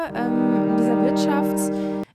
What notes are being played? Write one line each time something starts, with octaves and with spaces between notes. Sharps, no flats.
D#3 G3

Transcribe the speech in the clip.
ähm, dieser Wirtschaft.